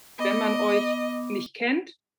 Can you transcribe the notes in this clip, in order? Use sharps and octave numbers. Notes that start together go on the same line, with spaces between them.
B3 D#5 D6